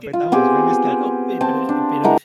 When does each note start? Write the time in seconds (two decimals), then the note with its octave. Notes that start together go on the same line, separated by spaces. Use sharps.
0.13 F4
0.32 B3 C4 G4 G#4
1.41 C4 A5
1.69 D4
2.03 G#3 E4 A#4 F#5